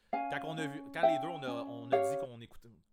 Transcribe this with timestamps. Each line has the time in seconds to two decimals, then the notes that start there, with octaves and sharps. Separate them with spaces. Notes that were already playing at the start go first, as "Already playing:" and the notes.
0.13 C#4 F5 G#5
0.58 C#4
1.02 C#4 E5 G5
1.47 C#4
1.92 G4 C#5 F5